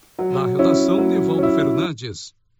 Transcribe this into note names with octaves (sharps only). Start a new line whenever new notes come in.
F#3
C#4 E4
F#3
C#4 E4